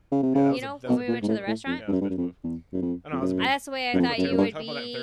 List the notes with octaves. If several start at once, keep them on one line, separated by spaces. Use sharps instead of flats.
C#3
C3
C#3
B2
A#2
G#2
A2
A2
F2
G2
F#2
G2
F#2
F2
E2
F#2
F2
F2
F#2
F#2
F2
F#2
F#2
G2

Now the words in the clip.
yeah. That You know, a, that was when a we went to the move. restaurant? Yeah, that was a bitch move. I know. I was a bitch. Uh, that's the way I feel thought you terrible. I would about that in be.